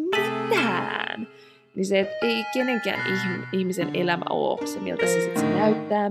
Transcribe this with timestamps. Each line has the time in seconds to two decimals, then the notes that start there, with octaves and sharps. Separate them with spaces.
0.13 C3 A3 G#4 A4 B6 D#7 F#7
0.57 F6 E7 G7
2.04 D#5
2.22 G#5 F6 B6
2.60 A6
2.95 B2 B5 F#6 A#6 C7
3.81 D3
4.57 D4 A#4
4.99 F3 A#4 A#6
5.36 A2 D3 D#3